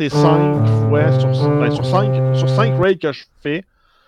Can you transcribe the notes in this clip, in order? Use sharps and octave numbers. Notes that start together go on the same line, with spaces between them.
D3
A2
C3
D3
C3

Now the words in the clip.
et 5 fois sur, ben, sur, 5, sur 5 raids que je fais.